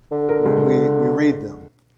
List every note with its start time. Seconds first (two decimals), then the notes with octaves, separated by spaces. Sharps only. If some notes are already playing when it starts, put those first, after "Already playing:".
0.12 D3
0.29 A#4
0.45 C#2
0.58 C#2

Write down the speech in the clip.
We, we, we, read them.